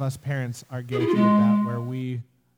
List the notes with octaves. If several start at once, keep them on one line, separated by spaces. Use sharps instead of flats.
G#4
E4
F4
G#3